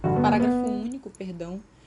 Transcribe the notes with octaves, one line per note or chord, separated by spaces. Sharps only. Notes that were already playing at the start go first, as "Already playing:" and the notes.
G2 D3 F#4
B3
A#3
B3